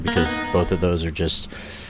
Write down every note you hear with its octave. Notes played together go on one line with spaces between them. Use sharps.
A#3
B3
D#4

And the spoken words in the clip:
because both of those are just.